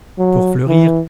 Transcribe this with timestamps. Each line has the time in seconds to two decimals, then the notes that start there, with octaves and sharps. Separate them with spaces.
0.18 F#3
0.68 E3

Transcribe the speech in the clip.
Pour fleurir,